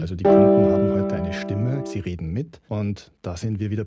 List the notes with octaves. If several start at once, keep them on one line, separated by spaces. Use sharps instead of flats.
G3 E4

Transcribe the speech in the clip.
Also die Kunden haben heute eine Stimme, sie reden mit und da sind wir wieder